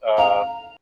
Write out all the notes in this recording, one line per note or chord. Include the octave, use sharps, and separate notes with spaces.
F5 A#5